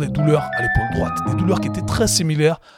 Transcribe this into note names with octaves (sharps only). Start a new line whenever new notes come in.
C2
E5
F#5
A6
G5
E2
D#6
G#2
D#5
G#2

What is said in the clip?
des douleurs à l'épaule droite. Des douleurs qui étaient très similaires